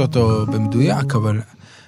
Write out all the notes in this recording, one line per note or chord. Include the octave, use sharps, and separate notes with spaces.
D#3
F#2
D#6
C#4
C#3
C6